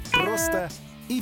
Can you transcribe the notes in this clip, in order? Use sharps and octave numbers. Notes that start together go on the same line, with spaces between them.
B4
F#4
E4